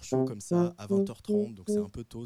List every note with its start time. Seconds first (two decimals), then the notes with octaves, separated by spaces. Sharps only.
0.12 C3
0.51 F3
0.90 G3
1.29 G#3
1.68 G#3